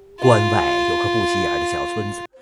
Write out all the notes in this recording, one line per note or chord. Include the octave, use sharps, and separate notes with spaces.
F4